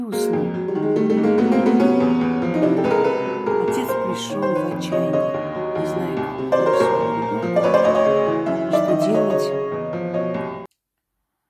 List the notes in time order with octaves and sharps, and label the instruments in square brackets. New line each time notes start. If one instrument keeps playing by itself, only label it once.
[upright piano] F#3 G#3 A#3
F2
F#3
G3
D#3
G#3
D#3 G3 A3
G3 A3
G#2
G#3 A#3
F#3 A3 B3
A#3 C4
F#3
A3 B3
C3 B3 C#4
E2
E2
F3
D#4
C3 D4 E4
G4 A4
C#2 B4
G#4 A#4
C3 A4 B4
F#3
C2 G#4 A#4
C2
A#2 A#4 C5
A#2
D#3 C#5
C5
D#3
B4 C#5
F2
C3 C#5 D#5
D3 C#5 D#5
D#2
F#3
D#2
C3
C2
C3
C5 D5
F#3
A#4 C5
C#5
C2 A#4 C5
A#2
A#2
F3
D5
D2 B4 C#5
C5 D5
D2 C#5 D#5
C#5 D#5
C#3
E3
F#2 E5
D#3
D5 E5
D#3 D#5
E5
F#3
C#5 D#5
C#3 C#5 D#5
C#3
E2
F3
B2 C#5 D#5
C2